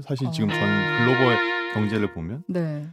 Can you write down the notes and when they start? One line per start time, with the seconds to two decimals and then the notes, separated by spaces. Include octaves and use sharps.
0.48 F4 A#4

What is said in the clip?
사실 지금 전 아. 글로벌 경제를 보면. 네.